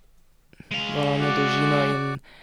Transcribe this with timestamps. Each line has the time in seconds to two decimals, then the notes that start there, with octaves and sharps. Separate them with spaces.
0.71 G#3 F5
1.19 F#4 D5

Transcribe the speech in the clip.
valovno dolžino, in